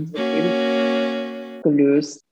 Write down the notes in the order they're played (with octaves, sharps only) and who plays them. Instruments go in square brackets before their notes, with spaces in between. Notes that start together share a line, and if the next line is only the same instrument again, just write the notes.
[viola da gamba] A#3 C#4 F#4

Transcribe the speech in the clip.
unsere Themen gelöst.